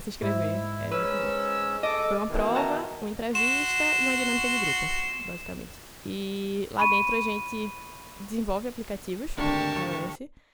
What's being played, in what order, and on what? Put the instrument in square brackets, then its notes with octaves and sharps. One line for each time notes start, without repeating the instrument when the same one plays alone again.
[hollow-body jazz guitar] G#2 [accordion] E4
[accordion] G#2 C#4 E6 [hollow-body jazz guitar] B4
[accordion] A4 D6 [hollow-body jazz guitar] D#5
[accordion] B2 D#3 E3
[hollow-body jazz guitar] F#5 A5 A#5
[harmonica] F#4 C6 [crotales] E7
[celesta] B5 C#6 D#7
[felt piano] G#1 D2 D4 [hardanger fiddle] G4 A5 [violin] A#4 C#6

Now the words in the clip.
se inscrever, é muito bom. Foi uma prova, uma entrevista e uma dinâmica de grupo, basicamente. E lá dentro a gente desenvolve aplicativos iOS